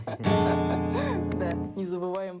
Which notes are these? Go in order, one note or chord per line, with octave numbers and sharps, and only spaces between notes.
F2 B2 D3 G#3